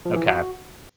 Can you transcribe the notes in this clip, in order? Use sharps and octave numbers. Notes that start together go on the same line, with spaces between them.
F3
E3
F#4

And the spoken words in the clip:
Okay.